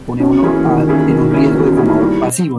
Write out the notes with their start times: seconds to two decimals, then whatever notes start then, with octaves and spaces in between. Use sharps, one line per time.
0.20 B2 C#4
0.42 E3 A#3 C#4 E4 G#4
0.65 B2 D#3
0.87 A#3 C#4 E4 G#4
1.09 B2 D#3
1.32 A#3 C#4 E4 G#4
1.54 B2 E3
1.65 C#4
1.76 A#3 C#4 D#4 E4 G#4
1.88 E4
1.99 G3 E4